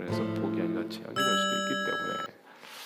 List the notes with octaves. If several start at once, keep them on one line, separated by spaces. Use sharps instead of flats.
A2 F3 A3
G3 E6 G#6 F#7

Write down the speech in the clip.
인해서 복이 아니라 재앙이 될 수도 있기 때문에